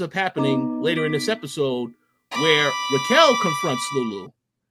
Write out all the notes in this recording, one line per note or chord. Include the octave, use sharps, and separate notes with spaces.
B3 D#4 D#5 A#5 D6
D6 B6 D7
B5 D6